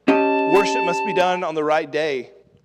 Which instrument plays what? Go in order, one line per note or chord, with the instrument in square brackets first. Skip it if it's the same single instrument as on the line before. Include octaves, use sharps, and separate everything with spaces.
[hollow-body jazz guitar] C#4 G4 D#5 [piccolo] A5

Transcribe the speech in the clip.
worship must be done on the right day.